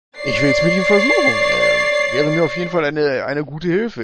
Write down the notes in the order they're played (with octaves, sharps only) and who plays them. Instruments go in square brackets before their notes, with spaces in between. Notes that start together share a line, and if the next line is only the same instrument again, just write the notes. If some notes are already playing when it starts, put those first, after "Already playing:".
[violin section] C#5 D5 A6 C7